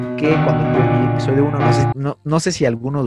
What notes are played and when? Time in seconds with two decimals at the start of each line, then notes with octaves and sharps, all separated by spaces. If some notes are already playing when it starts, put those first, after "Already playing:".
Already playing: B2
0.24 D3
0.31 B2 D#3
0.65 B2
0.74 A#2 D3
1.60 A#2 D3